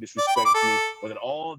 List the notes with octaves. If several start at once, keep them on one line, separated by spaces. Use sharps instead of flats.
D5
G5
B5
D6
A4